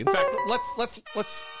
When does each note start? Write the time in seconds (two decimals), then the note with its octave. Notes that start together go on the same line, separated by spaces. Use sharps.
0.07 G4
0.17 C#5
0.28 C5
0.38 B5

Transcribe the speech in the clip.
In fact, let's let's let's